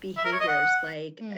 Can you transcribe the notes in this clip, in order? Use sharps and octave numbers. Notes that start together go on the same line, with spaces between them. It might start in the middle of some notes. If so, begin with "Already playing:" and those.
E5
A#4
C#5
D#5
F#5